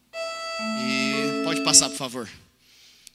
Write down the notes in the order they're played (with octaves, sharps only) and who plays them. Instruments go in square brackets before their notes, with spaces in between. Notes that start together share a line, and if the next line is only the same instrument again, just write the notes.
[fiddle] E5
[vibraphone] A3
C#4 A4